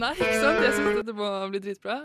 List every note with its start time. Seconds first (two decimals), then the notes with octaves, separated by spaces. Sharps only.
0.21 A3 B4
0.58 G#3 A#4
0.86 G#4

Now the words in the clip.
Nei, ikke sant? Jeg syns dette må bli dritbra.